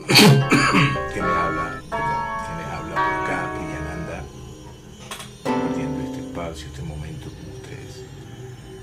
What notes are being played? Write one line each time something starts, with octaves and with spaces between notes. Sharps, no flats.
F3 G6 F7
C4 A4 C#5 C#6
G#6 A#6
G3 C5 D5
G#2 C3 C#6 E6 F6 A6
A3 C#5 A#5
D#4 F#4 C#5 D6
C3 B3 D4 A4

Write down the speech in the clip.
quien les habla, perdón, quien les habla por acá, Priyananda, compartiendo este espacio, este momento con ustedes.